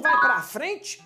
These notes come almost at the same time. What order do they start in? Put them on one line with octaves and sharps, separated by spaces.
G#6 B5 D#6 C#6 F#6